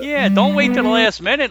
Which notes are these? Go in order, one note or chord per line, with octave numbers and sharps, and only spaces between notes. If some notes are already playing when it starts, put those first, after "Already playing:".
G3
B3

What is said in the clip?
Yeah, don't wait till the last minute.